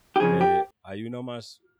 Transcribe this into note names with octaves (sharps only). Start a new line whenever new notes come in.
G4
F2 C#3 F3 G#4
G4